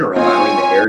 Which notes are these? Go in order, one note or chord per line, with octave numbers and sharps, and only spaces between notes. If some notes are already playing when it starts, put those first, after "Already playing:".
C4 D#4 F4 C#5 G#5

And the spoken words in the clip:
or allowing the air